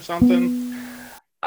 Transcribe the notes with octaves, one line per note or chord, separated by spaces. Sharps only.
B3